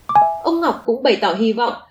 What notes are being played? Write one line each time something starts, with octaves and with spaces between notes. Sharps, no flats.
D6
G#5
E5